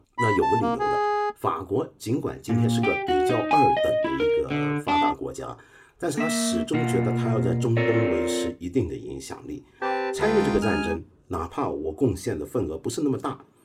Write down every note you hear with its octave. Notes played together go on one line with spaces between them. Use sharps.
B5
A5
A#3
G#4
A#2
G4
F#4
D#4
G#5
D#5
E4
A#4
D3
D4
A#3 E5
B2 A#3 F4 F#5
C4 F4 A4 A#4 C#5 D5
C4 G4 B4 A5
D2 G#3 D#4 F4 A4 B4 G5
G#5 F6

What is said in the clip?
那有个理由的。法国尽管今天是个比较二等的一个发达国家，但是他始终觉得他要在中东维持一定的影响力，参与这个战争，哪怕我贡献的份额不是那么大，